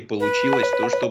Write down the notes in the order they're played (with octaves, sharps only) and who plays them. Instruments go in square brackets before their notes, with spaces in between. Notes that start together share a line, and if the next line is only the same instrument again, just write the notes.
[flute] B4